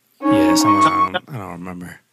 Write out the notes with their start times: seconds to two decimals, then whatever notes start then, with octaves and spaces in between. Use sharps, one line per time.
0.22 C#4 D#4 C#5
0.63 C#6